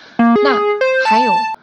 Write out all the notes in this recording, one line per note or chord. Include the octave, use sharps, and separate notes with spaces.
A#3
G#4
C5
A5